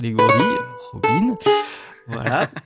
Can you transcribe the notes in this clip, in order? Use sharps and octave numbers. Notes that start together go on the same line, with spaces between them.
B4
C#5
B4
A4
G#4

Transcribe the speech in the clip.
dégourdie, Robin. Voilà.